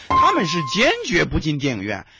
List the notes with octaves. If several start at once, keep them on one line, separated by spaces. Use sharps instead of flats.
C6